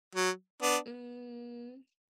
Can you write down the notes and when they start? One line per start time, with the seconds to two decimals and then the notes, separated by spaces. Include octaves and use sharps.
0.16 F#3
0.62 B3 D4